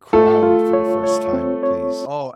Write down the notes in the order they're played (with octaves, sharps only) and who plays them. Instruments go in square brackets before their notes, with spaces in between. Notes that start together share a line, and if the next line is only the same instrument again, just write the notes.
[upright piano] A3 A4 [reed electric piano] F4
[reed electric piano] F4
C#5
C#5
C4
C#5